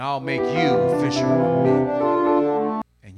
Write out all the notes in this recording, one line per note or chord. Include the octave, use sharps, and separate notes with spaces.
E3
B3 G4
E3 F4
G4
C3 F4
C3 D4
C3
E4
D4
E3 E4
F4
C3
D4 G4
D4
F4 A4
D4
A4
D3
A3